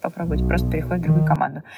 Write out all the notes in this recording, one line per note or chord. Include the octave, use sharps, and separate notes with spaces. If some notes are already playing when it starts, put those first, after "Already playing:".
B1
D#3